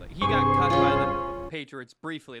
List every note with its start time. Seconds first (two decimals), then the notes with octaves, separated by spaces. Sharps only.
0.22 G2 C3 G#4 C5 C#6
0.70 C#4 F4